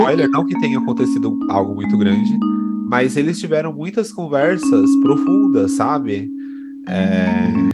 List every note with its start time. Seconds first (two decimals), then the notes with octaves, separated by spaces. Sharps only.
0.13 C#4
0.55 A#3
0.98 C#4
1.41 D#4
1.84 G#3
2.12 A#3
2.42 D#4
4.41 D#4
4.63 C#4
4.84 C#4
5.06 D#4
5.27 C#4
6.87 F#3
6.99 G#3
7.27 A#3
7.55 C#4